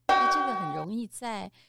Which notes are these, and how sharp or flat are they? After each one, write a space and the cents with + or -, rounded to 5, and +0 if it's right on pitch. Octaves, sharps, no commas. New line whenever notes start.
F#4 +35 G5 +0